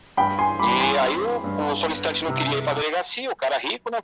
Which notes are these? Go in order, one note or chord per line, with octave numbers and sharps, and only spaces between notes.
G2 G5 B5
G#5 C6
G2 B5 D6
G#5 C6
C4
G2
B3
C3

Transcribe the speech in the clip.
E aí o, o solicitante não queria ir para a delegacia, o cara rico, né?